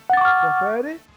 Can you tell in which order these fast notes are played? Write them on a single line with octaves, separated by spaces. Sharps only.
F#5 A6 D6 C#6 F6